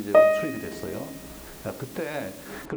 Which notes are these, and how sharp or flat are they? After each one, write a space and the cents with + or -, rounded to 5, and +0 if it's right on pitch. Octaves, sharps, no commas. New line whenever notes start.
D#5 +5